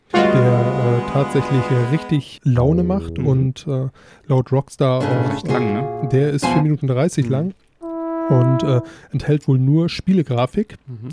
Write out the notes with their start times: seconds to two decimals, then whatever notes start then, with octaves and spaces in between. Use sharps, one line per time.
0.14 D2 G3 G#3 B3 F4 F#4 D#5
2.56 E2
5.00 A2 C#3 A3 C#4 D4
5.48 A#2 F4 F#4 G#4
6.42 E2 B2 F3 C5 G#5
7.83 E4